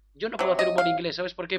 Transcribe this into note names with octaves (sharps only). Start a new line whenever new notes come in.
C3 F#3
D#5
F5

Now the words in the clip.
Yo no puedo hacer humor inglés, ¿sabes por qué?